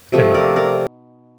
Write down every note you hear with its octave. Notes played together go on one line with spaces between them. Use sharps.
C3 F3 A3
A#4 D5
A#4 D5